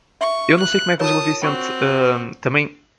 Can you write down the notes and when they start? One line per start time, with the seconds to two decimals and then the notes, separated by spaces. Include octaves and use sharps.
0.21 E5 C#6
0.60 F#6
1.00 F4 A#4 C#5 A5 D#6
1.42 C4 F#4 G5 B5 C#6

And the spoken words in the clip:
Eu não sei como é que o Gil Vicente uh, também